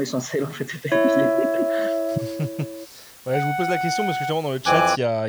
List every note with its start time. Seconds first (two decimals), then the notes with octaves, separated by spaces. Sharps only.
0.92 E4 C#5 E5
3.34 F#5
4.66 F2 E3 C4 G#5 D6 F#6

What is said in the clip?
et sans sel en fait. Ouais, je vous pose la question parce que justement dans le chat, il y a,